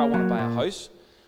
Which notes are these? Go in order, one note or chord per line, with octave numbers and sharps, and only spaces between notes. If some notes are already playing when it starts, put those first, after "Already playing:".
Already playing: A#3
F#3
A#2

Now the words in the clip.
I want to buy a house.